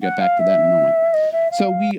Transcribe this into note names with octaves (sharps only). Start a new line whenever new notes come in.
F#5
F5
E5
D#5
E5
F5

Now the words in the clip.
get back to that in a moment. So, we